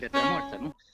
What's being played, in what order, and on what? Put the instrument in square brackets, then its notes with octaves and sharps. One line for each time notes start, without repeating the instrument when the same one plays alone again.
[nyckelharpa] C#4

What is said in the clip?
letra muerta, ¿no?